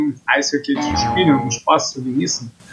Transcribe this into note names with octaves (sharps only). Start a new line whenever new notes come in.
B2 D4 F#5
E2 G#2 G#5
A#2